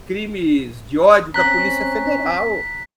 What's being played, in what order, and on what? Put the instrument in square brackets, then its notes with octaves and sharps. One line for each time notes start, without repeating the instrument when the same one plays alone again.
[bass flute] C4 [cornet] C#4 [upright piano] A#5 F#6 [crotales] B6